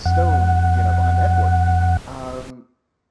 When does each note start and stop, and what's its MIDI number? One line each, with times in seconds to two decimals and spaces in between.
0.05 1.97 41
0.05 1.97 78